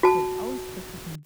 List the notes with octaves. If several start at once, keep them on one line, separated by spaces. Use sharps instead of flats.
F#4 A5